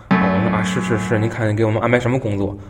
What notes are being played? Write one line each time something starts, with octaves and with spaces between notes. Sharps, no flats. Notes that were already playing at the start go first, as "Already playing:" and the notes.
F#2 A3